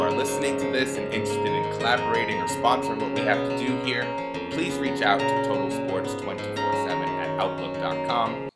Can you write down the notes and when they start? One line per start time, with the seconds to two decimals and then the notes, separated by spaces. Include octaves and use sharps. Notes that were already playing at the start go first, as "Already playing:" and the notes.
Already playing: G#2 C#3 A#3
0.11 F#3
0.27 G#2
0.44 F#2
0.61 F3
0.79 C#3
0.95 F#2
1.12 G#2
1.30 A#3
1.47 D#3
1.63 G#2
1.80 F2 D#5
1.97 A#3 A#5
2.14 F3 B5
2.31 F2 A#5
2.49 C#3
2.64 A#3
2.82 F#3
3.00 C#3
3.16 B2
3.33 B3
3.50 F#3
3.67 B2
3.84 C#4
4.02 A#3
4.18 F3
4.34 F2
4.52 C#3
4.69 B3
4.86 F#3
5.03 C#3
5.19 A#2 A#5
5.36 C#4
5.54 F#3
5.71 A#2
5.88 G#2
6.04 B3
6.22 F3
6.38 G#2
6.56 C#4 A#5
6.72 F#3
6.89 D#3 A#5
7.07 F#2
7.24 D#3
7.41 C#4
7.58 F#3
7.74 D#3
7.91 A#3
8.09 F3
8.26 C#3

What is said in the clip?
are listening to this and interested in collaborating or sponsoring what we have to do here, please reach out to Total Sports 24 7 at Outlook.com.